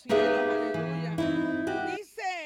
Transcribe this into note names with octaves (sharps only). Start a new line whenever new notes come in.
A#3 D#4 G4 G#4 B4 E5
E3
C4 D#4 E4
F#4 G4